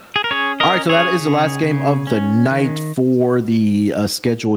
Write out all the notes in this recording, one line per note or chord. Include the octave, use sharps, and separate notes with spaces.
G#4
A#4
C#4 G#4 C#5
A#4 D#5
C#4
G#4 C#5
C#3
C#3
C#4
D#3